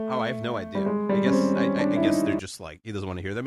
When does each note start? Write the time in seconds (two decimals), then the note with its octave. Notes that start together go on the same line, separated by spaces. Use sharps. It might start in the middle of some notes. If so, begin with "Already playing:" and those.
Already playing: A3
0.75 G3
0.86 G#3
1.09 G3
1.26 C#4
1.32 C4
1.56 C#4
1.79 D4
1.96 E4
2.03 D#4